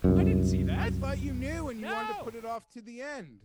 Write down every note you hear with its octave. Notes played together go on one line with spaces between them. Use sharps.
C2 F#2